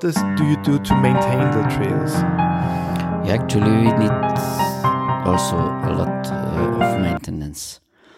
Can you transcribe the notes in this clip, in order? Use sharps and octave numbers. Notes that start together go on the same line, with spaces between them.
G2
G2
G2
G2 A#5
G#5
G3 A#5
D3
C3
D#3
F2
F2 G#5
C3
F2
G#3
C3
C3
G#3 A#5
C3
G#5
C3
G3 A#5
C3 C6
C3 A#5
G3 A#5
C3
C3
G3
G3
A#2
G3 F5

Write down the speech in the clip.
does do you do to maintain the trails? Yeah, actually, we need also a lot uh, of maintenance.